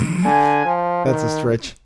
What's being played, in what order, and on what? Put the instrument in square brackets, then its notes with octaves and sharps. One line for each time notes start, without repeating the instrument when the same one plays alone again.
[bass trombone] D3 [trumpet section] G#5
[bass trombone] F3
D#3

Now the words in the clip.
That's a stretch.